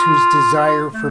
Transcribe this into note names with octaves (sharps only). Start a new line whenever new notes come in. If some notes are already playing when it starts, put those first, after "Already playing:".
Already playing: F4
F4
F4
A3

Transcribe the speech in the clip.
whose desire for